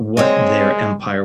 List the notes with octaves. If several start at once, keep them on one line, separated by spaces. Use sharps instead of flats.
G#3 C4 C#5 D#5